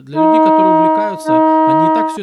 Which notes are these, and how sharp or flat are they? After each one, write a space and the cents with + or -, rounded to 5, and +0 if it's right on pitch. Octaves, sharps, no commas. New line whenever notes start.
D#4 +25
D#4 +25